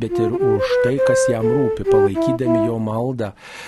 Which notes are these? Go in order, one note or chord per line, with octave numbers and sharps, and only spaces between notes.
F4
F4
G4
C5
B4
C5
A4
G4
E4
E4